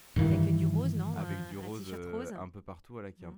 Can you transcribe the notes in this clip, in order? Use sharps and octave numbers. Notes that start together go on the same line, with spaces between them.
G2 D#3 E3